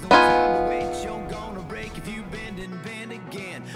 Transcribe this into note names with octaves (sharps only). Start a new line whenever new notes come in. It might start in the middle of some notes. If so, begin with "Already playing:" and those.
B3 D#4 F4 G#5